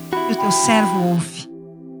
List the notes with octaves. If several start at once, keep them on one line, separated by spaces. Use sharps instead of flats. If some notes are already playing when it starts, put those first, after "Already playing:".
E4 F#4 B5
G5 B5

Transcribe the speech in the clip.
e o teu servo ouve.